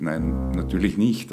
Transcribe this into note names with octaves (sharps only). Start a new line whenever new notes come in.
C2